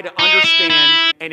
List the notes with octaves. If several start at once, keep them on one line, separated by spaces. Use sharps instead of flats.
D#4
E4
E4